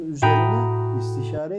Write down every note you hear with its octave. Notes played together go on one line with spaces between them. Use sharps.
A2 F#4 G5 A#5 B5 D#6